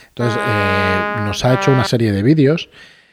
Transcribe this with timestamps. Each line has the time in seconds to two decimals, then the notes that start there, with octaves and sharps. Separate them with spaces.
0.22 G#3
1.47 G3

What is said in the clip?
Entonces, eh, nos ha hecho una serie de vídeos